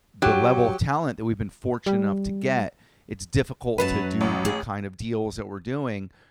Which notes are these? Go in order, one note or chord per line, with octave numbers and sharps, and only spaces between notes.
F#3 G4
G3
F#2 F#3 B4 A5
A1
G#4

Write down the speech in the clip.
the level of talent that we've been fortunate enough to get it's difficult to do the kind of deals that we're doing